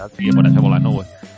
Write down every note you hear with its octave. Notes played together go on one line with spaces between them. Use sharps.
G3
C4
C#3
E3